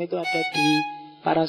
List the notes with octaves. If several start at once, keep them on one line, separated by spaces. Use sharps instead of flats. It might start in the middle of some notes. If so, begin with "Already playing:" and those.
F#5
G#5